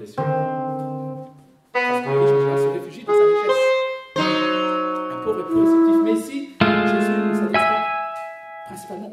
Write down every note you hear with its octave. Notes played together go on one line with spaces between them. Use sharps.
D3 D#3 C4
B3
C#3
G#4
C5
F#3 D#4 C5
E4
G#3 A3 F4
E5 G#5 E6